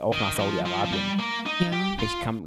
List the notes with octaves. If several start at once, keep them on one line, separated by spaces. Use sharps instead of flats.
D#3
F3
F3
F3
G3
A#3
D#4
G4
F4